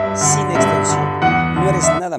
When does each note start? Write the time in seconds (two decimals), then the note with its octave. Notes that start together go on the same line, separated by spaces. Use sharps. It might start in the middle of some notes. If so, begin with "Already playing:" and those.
Already playing: G2 E5
0.21 D3
0.55 G2 E5
0.89 D3
1.22 E2 F#5
1.56 D3
1.83 E5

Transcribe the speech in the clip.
sin extensión, no eres nada